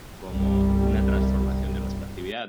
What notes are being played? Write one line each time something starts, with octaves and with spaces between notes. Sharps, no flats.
G1 C2 G3